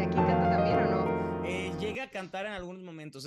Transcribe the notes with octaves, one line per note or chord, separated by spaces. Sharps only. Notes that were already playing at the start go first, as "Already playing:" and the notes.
Already playing: F2 D#3 F#3 A3
F2 D#3 F#3 A3 A5
F5
F5
D#5
F2 D#3 F#3 A3 F5
A#4